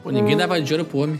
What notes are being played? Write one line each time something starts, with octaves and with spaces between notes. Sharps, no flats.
G#3